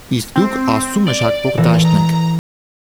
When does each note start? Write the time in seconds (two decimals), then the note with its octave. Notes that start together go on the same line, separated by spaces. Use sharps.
0.36 C4
1.07 D5
1.58 A#2 E3 A4 A#6
1.85 A#5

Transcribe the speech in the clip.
իսկ դուք Աստծու մշակվող դաշտն եք։